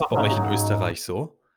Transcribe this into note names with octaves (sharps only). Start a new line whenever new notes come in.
G#2 C#3 F#3 D#4